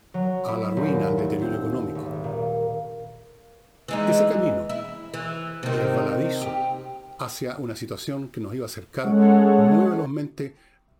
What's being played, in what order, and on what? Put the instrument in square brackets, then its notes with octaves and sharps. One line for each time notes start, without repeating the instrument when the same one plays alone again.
[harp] F#3
E4
D#1
A3
C4
G#1
A#2
[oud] E3 G#3 D#4
E4
E3
C3 D#3
G4
[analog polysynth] G#3 C#4 A4 C#5 F#5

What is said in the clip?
a la ruina, al deterioro económico. Ese camino resbaladizo hacia una situación que nos iba a acercar muy velozmente